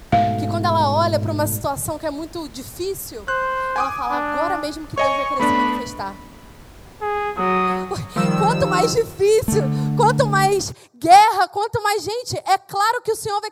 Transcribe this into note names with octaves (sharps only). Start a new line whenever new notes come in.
G#2 B2 A3 F5
C5 F#6
G#5 D6 D#6
D4
C#5 D#5 G#5 C#6
A3 B3 D4 B5
G#4
F#3 D#6
D#3 F3 G3 E6
D3 A3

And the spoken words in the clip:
Que quando ela olha para uma situação que é muito difícil, ela fala: agora mesmo que Deus vai querer se manifestar. Quanto mais difícil, quanto mais guerra, quanto mais gente, é claro que o Senhor vai